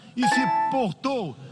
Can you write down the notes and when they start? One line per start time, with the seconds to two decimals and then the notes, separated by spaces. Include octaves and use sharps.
0.22 G#5
0.32 E4 A5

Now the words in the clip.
e se portou